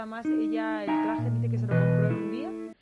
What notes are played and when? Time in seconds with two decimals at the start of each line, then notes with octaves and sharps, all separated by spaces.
0.25 D#4
0.87 D#4 E5 G5 G#5 A#5
1.18 A#2
1.71 B2 E3 B4 D#5
2.09 A3 E4